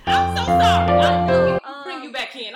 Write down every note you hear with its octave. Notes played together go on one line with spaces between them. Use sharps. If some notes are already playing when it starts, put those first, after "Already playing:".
F2 G5
F2 F5
F5
F3 D5
C3 C5